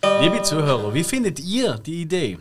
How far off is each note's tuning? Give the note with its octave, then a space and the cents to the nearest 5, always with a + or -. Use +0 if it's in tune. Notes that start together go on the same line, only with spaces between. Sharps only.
G3 +0 D#5 -30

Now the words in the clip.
Liebe Zuhörer, wie findet ihr die Idee?